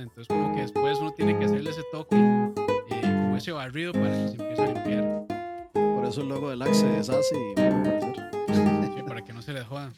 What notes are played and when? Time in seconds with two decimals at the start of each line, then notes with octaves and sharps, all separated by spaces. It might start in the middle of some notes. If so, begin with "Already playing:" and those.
0.30 F2 D#3 G#3 G#4
0.75 G#4
1.20 G#2 F3 G#3 G#4
1.66 B4
2.11 B2 G#3 G#4
2.56 G#4
2.68 B4
2.91 G4
3.02 G2 D3 G3 F4
3.93 G#2 D#3 G#3 C4
4.39 D#4
4.58 G#4
4.67 G4
4.75 F4
4.84 D#2 D#3 G#3 D#4
5.30 F4
5.74 D#2 D#3 G#3 G#4
6.20 B4
6.36 B4
6.66 F2 C3 D#3 G#3 B4
7.12 C5
7.34 B4
7.56 D2 C3 G3 D#4
7.71 D4
7.84 D#4
8.02 G4
8.17 F4
8.33 G#4
8.47 G2 D#3 G#3 G4
8.57 G#4
8.66 G4